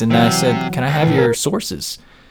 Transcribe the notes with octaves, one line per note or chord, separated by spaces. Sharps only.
C3 E3 F#3 F#5
C#2
A#2 E3
A#4